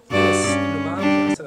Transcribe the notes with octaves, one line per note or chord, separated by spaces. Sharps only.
G2 F#4 D5
C#4
G3 D4 G4